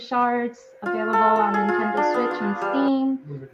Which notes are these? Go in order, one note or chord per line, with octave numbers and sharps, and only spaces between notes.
F4
A4
A4
G#4
F4
D4
B3
F4
G3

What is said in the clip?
Shards available on Nintendo Switch and Steam,